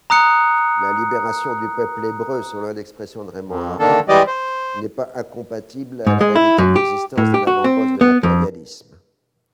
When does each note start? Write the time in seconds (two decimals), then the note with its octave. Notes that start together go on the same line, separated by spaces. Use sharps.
0.10 A#5 D#6 F#6 C#7
3.48 F2
3.79 D3 D#3 A#3 D4 A4
4.08 E3 G3 G#3 G4 D5 D#5
4.27 C5
6.07 G#2
6.21 G#3
6.35 E4
6.58 F#2
6.76 G4
7.18 A2
7.34 G4
7.47 F#4
7.64 C4
8.01 B3
8.23 F2